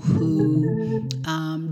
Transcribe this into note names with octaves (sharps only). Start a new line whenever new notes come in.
B2
A4
G3
C3 G#4
E3
A4
A3
C3
C3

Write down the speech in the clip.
who um,